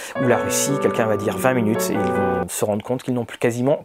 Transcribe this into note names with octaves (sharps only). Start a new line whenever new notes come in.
B2 C#5
B4
A4 C#5
B2
G3
A2
F#3
F#3
A3 A4 C#5
G4 B4
B2
G4 B4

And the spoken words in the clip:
ou la Russie? Quelqu'un va dire 20 minutes, et ils vont se rendre compte qu'ils n'ont plus quasiment